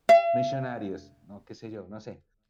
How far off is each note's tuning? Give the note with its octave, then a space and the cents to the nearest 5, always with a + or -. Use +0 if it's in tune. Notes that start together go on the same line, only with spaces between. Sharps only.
E5 +45